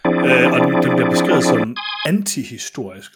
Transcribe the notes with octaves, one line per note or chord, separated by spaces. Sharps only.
F3 C4 D4 E4 G#4 D5
G#5 C6 D#6 G#6